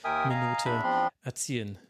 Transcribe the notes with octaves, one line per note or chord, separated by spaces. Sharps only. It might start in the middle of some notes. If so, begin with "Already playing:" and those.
D#2 A#4 E5 G5 G#5 D#6
D#5 F5 G#5 A#5
E2 D4 E5 B5
E2 F3 C4 D4 B5 C6